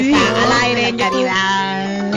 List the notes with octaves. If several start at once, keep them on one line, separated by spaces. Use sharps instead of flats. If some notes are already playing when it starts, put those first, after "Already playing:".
A#2 F#3 B3 D4
F5
D#5
D#5
D5
C5
D5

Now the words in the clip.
está al aire la en caridad.